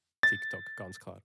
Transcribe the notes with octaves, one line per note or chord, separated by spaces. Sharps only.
A6